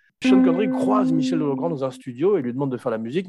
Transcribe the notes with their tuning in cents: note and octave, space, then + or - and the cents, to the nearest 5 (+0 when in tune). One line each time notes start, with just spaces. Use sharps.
C4 -20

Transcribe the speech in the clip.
Sean Connery croise Michel Legrand dans un studio et lui demande de faire la musique.